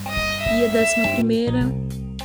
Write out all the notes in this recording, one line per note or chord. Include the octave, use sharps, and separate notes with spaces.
D#5
E5
E5